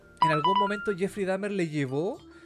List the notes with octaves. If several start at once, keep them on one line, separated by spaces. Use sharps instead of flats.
B5
E6
B5
B5
F6